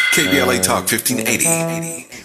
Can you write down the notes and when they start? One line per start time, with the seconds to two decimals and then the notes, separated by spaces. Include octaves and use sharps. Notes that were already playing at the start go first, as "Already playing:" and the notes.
0.24 F#2
1.09 A2
1.44 E3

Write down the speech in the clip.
KBLA Talk 1580.